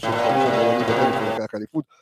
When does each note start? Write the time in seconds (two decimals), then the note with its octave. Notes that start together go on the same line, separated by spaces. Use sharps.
0.03 A2
0.12 A#2
0.29 C3
0.46 A#2
0.80 A2
0.88 A#2
0.96 C3
1.13 A2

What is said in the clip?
ששלמה שם, גם אני בטלפון לוקח אליפות,